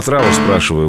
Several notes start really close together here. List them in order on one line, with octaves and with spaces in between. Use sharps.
D3 G#2 A3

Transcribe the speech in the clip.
траур?»– спрашиваю.